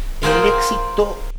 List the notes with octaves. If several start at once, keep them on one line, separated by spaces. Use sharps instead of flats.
F4 G#4 A#4 C5 G5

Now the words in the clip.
el éxito